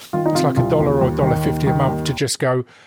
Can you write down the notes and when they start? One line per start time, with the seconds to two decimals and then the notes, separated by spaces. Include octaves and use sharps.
0.13 D#3 F4
0.26 D#4
0.35 C3 F4
0.56 C2 F4
0.79 D#2
1.01 D#2
1.22 D#3
1.45 D#2
1.67 D#3
1.88 D#2